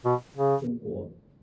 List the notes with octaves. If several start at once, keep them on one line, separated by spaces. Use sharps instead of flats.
B2
C#3